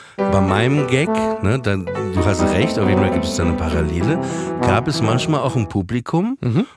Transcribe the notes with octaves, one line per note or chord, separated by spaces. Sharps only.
G3 G4 B4
F#4 A4
G4 B4
A3
B4
F#4 A4
D#4 F#4
G3 B3 D#4
A3 C4
F#3 B3
C4
G3 B3
A3 C4
G3 B3
F#3 A3
E3 G3
C3
E3
F#3
E3
B2 E3
E3
A2 D#3 F#3
E3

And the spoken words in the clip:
bei meinem Gag, ne, dann, du hast recht, auf jeden Fall gibt es da eine Parallele, gab es manchmal auch ein Publikum, Mhm.